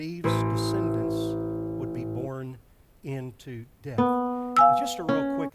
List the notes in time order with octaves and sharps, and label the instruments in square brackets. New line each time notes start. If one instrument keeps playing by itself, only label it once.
[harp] A1 E4 B4 C5 D7 D#7
[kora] B3
[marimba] F5 G#5 E6
[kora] C#4